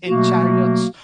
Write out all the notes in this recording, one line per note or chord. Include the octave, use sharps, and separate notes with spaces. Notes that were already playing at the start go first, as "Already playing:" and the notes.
B2 F#3 A3 A#3 F#4